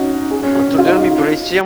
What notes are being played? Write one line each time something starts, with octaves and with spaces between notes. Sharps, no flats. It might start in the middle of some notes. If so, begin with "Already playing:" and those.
Already playing: C#4 D#4 F#4
G#4
C#4
C#4
C#4
F4
D#4
D#4
F4